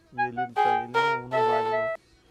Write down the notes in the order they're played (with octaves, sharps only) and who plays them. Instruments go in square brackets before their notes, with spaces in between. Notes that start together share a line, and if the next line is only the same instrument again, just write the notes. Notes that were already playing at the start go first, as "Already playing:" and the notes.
[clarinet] G#5
F#5
[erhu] G#4 [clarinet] G5
[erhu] A#4
[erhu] A4 [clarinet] E5
[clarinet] E5
E5